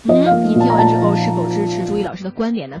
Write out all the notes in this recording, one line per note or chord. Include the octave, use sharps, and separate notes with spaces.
F3 D#5
F5
A#3
A#2 A5
A#5
A#2 A5
F3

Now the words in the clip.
嗯，您听完之后是否支持朱毅老师的观点呢？